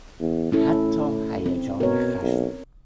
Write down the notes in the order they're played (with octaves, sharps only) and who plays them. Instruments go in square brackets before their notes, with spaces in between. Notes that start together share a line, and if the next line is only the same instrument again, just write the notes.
[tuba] E2
[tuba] A2 [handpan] C#4 E4 A4
[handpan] C4
[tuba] B2 [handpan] A#4 C#5
[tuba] B1